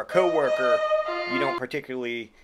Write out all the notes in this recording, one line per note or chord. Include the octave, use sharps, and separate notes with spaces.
D#5
D#5
F4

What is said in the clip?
a coworker you don't particularly